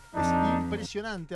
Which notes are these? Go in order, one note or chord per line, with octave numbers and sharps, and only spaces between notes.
F2 D4 D#4